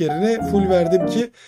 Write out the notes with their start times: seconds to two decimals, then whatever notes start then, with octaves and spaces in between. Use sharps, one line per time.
0.09 F#5
0.39 E2 C#3 F3 G#3 F5
0.54 G5
0.69 F#5
0.85 E5
1.00 D3 F#3 A#3 D5